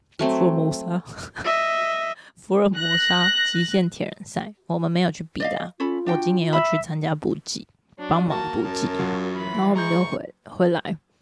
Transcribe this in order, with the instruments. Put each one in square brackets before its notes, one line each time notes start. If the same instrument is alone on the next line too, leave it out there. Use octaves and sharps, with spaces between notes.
[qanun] F#3 A3 C4
[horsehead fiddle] D#5 E5
[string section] F#6 A#6
[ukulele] D5 D#5 F5
[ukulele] C#4 A4 B5 [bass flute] F4
[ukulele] D4 F#4 G5
[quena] E5 [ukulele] B5
[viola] F#3 D4
[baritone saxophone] A#3 [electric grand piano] F#4 [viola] A#4 [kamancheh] A5
[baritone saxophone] F#2 [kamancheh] A5
[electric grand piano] F#3 F4 F#4
[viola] E3 [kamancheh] B5
[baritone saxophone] G#3 [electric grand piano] A#5 G6 [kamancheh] C#6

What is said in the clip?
福尔摩沙，福尔摩沙极限铁人赛，我们没有去比啦。我今年要去参加补给，帮忙补给，然后我们就回回来。